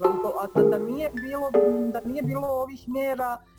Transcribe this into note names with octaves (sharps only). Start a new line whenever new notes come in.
F#4 G4 A5 C6 E6 F6
D#3 A3 C#4 F4 G#4 A#4
A6
B3 G#4 A4 D5
D3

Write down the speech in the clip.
A da, da, nije bilo, da nije bilo ovih mjera